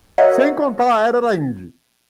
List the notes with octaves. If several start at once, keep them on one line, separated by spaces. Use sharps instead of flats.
F#4 A#4 C#5 D#5 E5 F#5